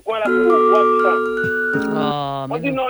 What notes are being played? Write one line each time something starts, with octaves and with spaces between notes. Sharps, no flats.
B3 F#4 A4 F6
D6
D6
F6
F6
F#6
A3 C#4 G#4 F6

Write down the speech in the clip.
coin là pour boire du sang. Oh, On dit non.